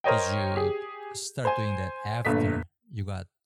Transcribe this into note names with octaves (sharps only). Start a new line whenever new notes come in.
A#4 C5 C#5 D#5 G5
G4 G#4
C5 G#5
G1 G2 A#2 A3 B6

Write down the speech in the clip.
did you start doing that after you got